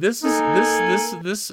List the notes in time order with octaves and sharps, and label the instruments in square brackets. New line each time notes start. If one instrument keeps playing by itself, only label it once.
[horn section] A#3 A4 G#5 [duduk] D#4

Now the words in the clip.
this is this this this